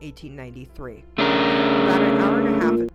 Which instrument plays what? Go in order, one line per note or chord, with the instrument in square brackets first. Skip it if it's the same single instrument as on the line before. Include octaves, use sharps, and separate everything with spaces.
[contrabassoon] C#3 [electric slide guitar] A3 D4 A#4
[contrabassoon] A#2